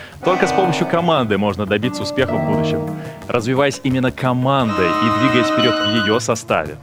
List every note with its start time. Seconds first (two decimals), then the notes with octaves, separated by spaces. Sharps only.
0.23 F#2 D#3 B3 C4 D4 F#5
1.83 D4
2.28 D#3 A#3 E5
4.65 D#4 F#5 C6 D#6 E6 A#6
5.59 F#6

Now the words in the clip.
Только с помощью команды можно добиться успеха в будущем. Развиваясь именно командой и двигаясь вперед в ее составе.